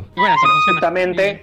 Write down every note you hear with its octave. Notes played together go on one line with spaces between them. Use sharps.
B5
A#5
C6
D#6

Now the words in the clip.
poner? Y bueno, si Bueno, funciona. justamente,